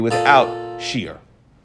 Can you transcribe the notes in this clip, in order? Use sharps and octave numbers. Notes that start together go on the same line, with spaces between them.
A#2 A4 D#6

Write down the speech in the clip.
without shear.